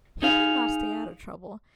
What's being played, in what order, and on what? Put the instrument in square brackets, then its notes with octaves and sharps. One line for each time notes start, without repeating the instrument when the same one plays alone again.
[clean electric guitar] D#4 G#4 F5